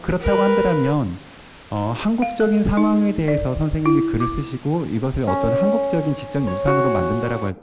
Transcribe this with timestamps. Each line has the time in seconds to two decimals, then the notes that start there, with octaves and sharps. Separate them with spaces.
0.20 A#4 B4
2.22 F5
2.40 A4
2.77 D#4
3.28 D5
3.86 E4
4.20 D6
5.27 C#4
6.47 C#5
6.67 F#4